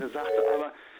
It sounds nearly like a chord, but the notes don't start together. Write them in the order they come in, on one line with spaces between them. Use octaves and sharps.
F#5 A#4 C#5 A4